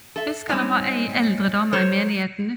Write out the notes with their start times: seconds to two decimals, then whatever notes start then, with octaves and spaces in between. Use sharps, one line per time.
0.16 A4 E5
0.49 G3 G#3 C4 C#4 D#4
1.73 F#3 A4 C5 C#5